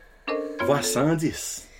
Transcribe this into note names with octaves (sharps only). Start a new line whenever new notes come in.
C#4 D4 A4 A#4 C5 D#5
B3 F4 C#5 C6 G#6
A4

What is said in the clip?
Va à 110.